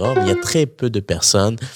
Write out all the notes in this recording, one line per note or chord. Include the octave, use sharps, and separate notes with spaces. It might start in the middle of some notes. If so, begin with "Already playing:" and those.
C5
F#4
F4